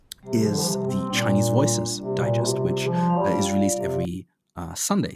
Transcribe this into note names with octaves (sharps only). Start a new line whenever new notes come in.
C3 G3
F3 G3
D3
F3
C3 G3
A#3 C4
A#2 D4
D4
D4
G3
C3 D5
A#2 F4
C3 D5
C3 F4
F3 F4
F5
G3
D5
F5
C3 D5